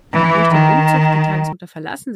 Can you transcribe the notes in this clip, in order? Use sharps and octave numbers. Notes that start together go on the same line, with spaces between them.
E3
D#3